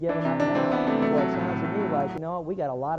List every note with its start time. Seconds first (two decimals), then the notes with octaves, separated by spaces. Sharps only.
0.09 E3 D4
0.25 C3
0.40 C3 D4
0.55 E3 C4
0.71 E3 B3
0.87 C3 A3
1.02 F#3 A3
1.18 F#3 A3
1.34 A2
1.49 A2
1.64 A2
1.80 F#3
1.95 F#3